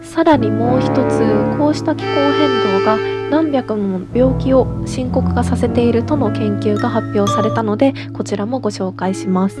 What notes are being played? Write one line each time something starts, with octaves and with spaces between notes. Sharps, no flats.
D2
G4 A4
F#1 B1 B2 E3
G#1
F2 C3 F#3
F#1 G2 A#3
E6 A#6
A#2 D5 D6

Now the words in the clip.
さらにもう一つ、こうした気候変動が何百もの病気を深刻化させているとの研究が発表されたので、こちらもご紹介します。